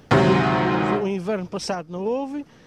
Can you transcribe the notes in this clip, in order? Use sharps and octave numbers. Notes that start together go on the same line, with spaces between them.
D2 G#2 C3 D#3 F#3